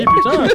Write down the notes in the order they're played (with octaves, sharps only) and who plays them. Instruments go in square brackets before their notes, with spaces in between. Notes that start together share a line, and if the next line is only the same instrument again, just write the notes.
[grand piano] C#6